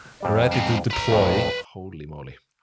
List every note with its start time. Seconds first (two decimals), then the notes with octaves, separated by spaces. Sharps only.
0.20 F2 G3 D5
0.51 G#2 C4
0.90 B4 A#5
1.11 B1 F2 A2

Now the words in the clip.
ready to deploy. Holy moly.